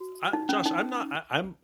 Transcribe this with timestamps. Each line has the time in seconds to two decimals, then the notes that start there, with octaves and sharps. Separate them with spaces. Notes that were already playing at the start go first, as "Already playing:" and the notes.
Already playing: F#4
0.33 D#4
0.49 C#4
0.66 D#4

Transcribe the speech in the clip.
I, Josh, I'm not. I, I'm.